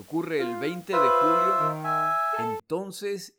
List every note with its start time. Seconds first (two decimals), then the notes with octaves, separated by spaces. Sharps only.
0.40 F4
0.93 F4 B4 C5 E5
1.60 D#3
1.84 E5 G#5
2.34 A4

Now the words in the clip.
ocurre el 20 de julio, entonces